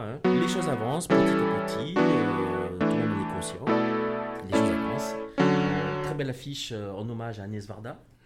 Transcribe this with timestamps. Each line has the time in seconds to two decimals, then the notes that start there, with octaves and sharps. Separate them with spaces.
0.24 F#3 B3 F#4
1.10 E3 G3 C#4 E4 A4
1.96 E3 B3 D4 F#4
2.81 E3 A3 D4
3.67 B2 A3 E4 A4 D5
4.52 A3 C#4 E4 A4 D5
5.38 D3 F#3 C#4